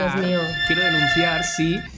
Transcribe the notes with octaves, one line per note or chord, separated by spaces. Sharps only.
F5 A6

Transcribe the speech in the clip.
Ay, Dios mío. quiero denunciar, sí.